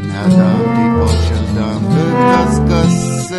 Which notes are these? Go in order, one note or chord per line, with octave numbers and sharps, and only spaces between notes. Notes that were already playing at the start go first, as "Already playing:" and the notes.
F#3
A#3
E2
G#2
G3
B3
D2